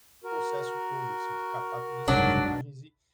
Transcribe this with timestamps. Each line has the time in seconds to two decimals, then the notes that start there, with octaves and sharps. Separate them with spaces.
0.24 F#4 A#4
2.08 F#1 C2 G#2 F#3 D4